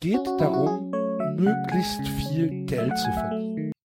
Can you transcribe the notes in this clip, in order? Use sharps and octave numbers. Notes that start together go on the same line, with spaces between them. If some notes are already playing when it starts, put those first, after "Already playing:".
C#4 F#4
F#4
F#3 E4
F#4
C#4 G#4
A3 C#5
F#3 E5
C#3 F#5
G#3 G#5
C#3
C#4
F#3
A3 E5
F#5
F#3 G#5
E5
A3
D#3